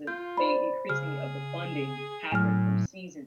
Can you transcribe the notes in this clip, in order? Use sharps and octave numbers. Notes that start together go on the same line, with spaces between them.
F4 G6
C5 D5 B5
C#3 G#4 F6
A2 F#3 G#5 F6